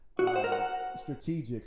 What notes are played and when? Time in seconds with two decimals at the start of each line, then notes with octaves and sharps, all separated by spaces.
0.19 F#4
0.27 F#5
0.36 C5
0.44 A#4
0.52 F#5